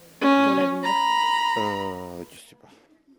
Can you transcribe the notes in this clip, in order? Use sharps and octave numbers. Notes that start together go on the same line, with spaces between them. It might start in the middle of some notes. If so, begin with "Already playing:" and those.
C#4
A#5 B5